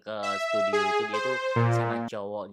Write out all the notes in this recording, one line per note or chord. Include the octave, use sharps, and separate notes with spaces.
E5
G#4
C5
A#2